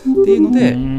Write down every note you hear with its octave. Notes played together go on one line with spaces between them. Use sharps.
C4
G4
G4
D#4
B3